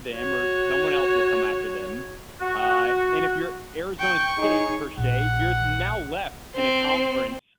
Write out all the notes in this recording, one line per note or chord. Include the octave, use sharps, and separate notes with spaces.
F#4 C#5
F#4
G5 C#6
D#4 G#4 C#5
A#1 F#5
C4